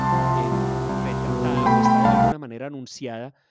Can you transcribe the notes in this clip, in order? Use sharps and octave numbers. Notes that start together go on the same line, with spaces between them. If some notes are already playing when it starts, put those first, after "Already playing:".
Already playing: C2 C3 A5 C6
F3
C2
C2
B2
C6
A3 G5 B5
G5 B5
C2 F5 A5